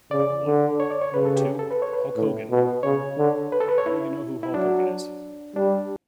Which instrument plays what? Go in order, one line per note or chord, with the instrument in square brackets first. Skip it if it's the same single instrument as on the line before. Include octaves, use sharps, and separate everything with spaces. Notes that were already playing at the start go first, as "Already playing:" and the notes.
[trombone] C#3 [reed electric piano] D5
[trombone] D3
[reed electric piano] C#5
D5
C#5
[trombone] C#3 [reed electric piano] B4
[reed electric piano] A4
G4
A4
B4
C#5
B4
[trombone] A2
B2
[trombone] C#3 [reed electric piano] C#5
[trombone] D3
[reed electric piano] B4
A4
B4
C#5
E4
E4
[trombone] F#3 [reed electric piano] D4
[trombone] G3 [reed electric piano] D4